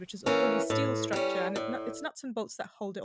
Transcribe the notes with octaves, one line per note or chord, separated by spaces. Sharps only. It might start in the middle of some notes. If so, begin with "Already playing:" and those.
E3 A#3 C#4
A2
G3 C#4
A2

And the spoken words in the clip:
which is a fully steel structure, and it, it's nuts and bolts that hold it